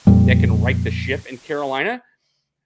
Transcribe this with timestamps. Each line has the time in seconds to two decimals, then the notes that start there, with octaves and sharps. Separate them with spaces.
0.07 F2 A#2 G3